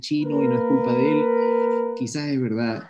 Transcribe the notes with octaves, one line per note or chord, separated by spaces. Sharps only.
A#3 A#4 B4